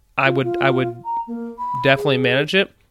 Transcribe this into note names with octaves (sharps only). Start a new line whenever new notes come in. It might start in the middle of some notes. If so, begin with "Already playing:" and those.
F4
F4
A#5
A#3
B5
G#4